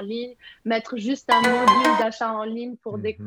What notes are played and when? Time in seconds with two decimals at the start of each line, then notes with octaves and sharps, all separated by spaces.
1.31 B5
1.44 B3
1.68 C6
1.85 D#4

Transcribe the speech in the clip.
ligne, mettre juste un module d'achat en ligne pour des mhm.